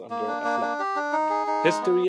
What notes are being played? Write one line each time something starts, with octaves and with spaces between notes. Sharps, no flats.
A#3
D4
A#3
D4
G4
D4
D#4
G#4
D#4
G#3
B3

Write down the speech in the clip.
under akhlaq. History